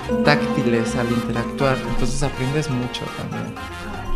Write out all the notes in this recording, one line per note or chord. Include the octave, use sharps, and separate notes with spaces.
A3 A#3 B4